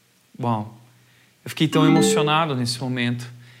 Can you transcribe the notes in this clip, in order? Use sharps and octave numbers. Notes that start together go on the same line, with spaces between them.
C#4
E4
G3
A4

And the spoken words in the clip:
Bom, eu fiquei tão emocionado nesse momento